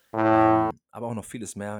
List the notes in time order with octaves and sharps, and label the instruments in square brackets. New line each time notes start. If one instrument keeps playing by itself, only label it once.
[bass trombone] A2